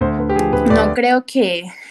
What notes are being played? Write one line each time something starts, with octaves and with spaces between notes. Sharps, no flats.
D2 C5
D2 B4
G4
F3 G#4
D2 B4
D2 D5